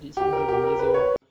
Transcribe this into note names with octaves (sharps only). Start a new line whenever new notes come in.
G4
A#4
G4
A#4
B4
C#5